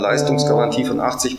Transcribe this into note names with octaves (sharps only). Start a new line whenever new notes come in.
D3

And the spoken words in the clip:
Leistungsgarantie von 80